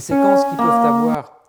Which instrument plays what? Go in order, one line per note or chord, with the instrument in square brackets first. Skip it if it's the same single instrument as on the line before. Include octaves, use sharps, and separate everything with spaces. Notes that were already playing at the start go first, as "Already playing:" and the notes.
[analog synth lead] C#4
[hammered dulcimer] A#3